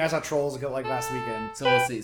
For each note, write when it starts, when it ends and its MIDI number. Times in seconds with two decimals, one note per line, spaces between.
0.85 1.54 69
1.65 1.83 71
1.65 1.85 79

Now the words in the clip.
I saw Trolls go like last weekend. So we'll see.